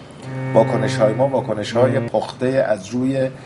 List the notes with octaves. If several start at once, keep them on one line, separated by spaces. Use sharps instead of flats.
C3
A#2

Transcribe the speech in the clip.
واکنش های ما واکنش های پخته از روی